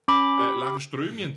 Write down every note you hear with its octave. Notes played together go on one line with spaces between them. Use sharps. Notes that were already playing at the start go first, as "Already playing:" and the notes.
C#4 B5 D6
G4